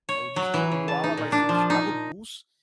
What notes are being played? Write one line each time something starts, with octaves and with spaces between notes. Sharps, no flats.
C#5
F#3
E3
C#3
A5
D#4
A#2
D4
F3
D#4